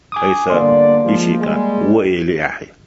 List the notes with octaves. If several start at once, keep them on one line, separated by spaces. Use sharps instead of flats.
G#5 D6 D#6
G1 D3 A#3 D5 C6
F3 G#3
G3 G#3